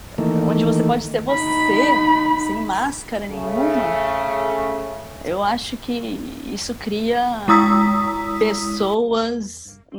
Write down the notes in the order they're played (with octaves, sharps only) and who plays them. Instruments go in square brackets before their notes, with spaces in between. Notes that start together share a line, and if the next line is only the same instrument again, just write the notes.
[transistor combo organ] D#3 E3 A3 A#3
[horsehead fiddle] D#4 B5
[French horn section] C#3 A3
[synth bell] G#3 E4 A#5 D#6 E6 B6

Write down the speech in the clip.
É, onde você pode ser você, sem máscara nenhuma. Eu acho que isso cria pessoas,